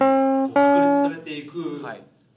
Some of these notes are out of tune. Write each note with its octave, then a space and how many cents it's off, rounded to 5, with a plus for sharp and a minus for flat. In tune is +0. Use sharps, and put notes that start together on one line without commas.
C4 +45
C#4 +35